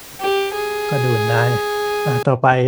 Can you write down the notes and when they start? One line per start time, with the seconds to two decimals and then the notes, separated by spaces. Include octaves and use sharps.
0.21 G4
0.53 G#4